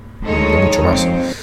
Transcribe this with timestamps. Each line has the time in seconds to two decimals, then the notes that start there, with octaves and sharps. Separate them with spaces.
0.22 D#3 F3 G#3 A4 C#5 D#5
0.88 F2 C4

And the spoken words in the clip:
No mucho más.